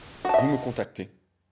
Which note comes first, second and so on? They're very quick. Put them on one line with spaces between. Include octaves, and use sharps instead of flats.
F#4 A5 E5 D#5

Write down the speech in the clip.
Vous me contactez.